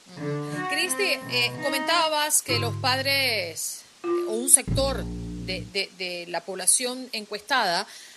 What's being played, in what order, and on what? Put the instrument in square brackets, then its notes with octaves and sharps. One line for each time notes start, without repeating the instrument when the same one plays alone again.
[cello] D3
F#4
C4
B2
D#4
[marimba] G#2 D3 E4 F#4 C6
[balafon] F4
[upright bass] A#1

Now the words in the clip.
Cristi, eh, comentabas que los padres o un sector de, de, la población encuestada